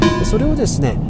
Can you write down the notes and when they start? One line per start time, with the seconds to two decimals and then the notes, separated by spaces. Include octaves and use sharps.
0.02 G#3 E4 F4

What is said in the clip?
でそれをですね、